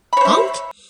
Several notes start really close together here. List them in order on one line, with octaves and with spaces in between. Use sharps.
B5 C#5 C5 E5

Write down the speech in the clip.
honk.